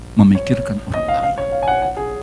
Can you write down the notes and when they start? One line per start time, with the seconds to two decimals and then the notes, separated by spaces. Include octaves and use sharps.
0.35 C#5
0.94 D#5
1.08 F5
1.23 F5
1.38 C#5
1.52 F5
1.63 G#5
1.68 F#5
1.82 F#5
1.97 G#4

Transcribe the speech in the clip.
memikirkan orang lain.